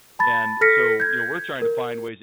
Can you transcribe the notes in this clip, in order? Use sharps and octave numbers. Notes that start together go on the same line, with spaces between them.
A5 B5 A6
A4 F6 A#6 B6 C#7
G6 G#6
A#4